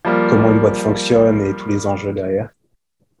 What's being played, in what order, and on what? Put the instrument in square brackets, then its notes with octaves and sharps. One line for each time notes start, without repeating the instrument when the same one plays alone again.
[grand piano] F3 G3 A#3